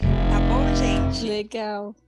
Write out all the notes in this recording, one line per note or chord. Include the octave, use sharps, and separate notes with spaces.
F1